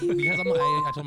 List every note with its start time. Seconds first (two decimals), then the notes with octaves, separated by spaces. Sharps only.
0.02 F4
0.23 C#7
0.45 B4
0.60 C6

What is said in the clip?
because I'm, I, I told